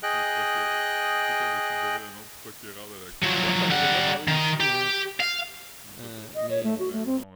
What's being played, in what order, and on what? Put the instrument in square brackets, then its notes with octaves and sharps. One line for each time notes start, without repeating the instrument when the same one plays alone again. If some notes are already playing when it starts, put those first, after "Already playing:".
[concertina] G#4 D#5 G5 F#6
[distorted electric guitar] F3 F#3
G3 F#5
D#3
G4
F5
[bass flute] D#5
C#5
A3
F#4
A3
C4